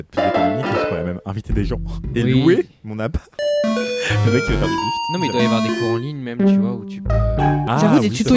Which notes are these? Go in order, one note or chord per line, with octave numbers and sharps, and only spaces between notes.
E4 F4 D5 D#5 F5
A3 D4 A4 E5 F5
G3 A#3 F4 G4
A4 B4 C5 D#5
F#1 E3
C2
D5
A3
B4
G#2
A#4
G1
E4
A#5
A3
F4
G3
A1 D#5
D3 F#4 G5 G#5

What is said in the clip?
être plus économique et je pourrais même inviter des gens et Oui. louer mon appart. Le mec qui veut faire du bif. Non, mais il doit y avoir des cours en ligne même, tu vois, où tu peux. Ah, J'avoue, des oui, tutos.